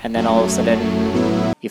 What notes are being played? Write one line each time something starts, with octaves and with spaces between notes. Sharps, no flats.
F#2 F#3 A3
A2 F#3 B3 E4